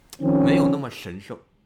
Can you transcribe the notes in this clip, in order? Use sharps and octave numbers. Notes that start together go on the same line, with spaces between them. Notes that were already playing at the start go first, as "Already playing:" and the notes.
D#3 F3 C4 C#4